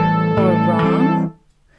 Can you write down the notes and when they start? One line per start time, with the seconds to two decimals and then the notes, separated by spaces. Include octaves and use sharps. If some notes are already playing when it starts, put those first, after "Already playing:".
Already playing: A2 E3 G3 A4
0.37 A2 E3 G3
0.82 E3 G3 C4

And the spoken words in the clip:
or wrong